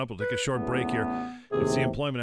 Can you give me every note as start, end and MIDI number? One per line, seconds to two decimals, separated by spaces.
0.21 0.43 71
0.54 1.25 33
0.54 1.25 40
0.54 1.41 59
1.52 1.89 39
1.52 1.89 45
1.52 1.89 48
1.52 1.86 68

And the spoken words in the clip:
up. We'll take a short break here. It's the Employment